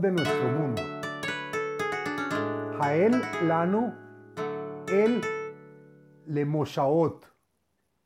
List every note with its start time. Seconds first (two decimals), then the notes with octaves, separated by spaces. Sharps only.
0.17 F#5
0.25 D3 F#3 A3 E5
0.77 E5
1.03 D5
1.23 C#5
1.28 B4
1.53 A4
1.79 G#4
1.92 F#4
2.06 D4
2.18 C#4
2.30 A2 G#3 D4
2.82 F#4
3.13 E4
3.23 F#4
3.33 G#4
4.37 D3 F#3 A3
4.87 A4
5.06 B4
5.23 A4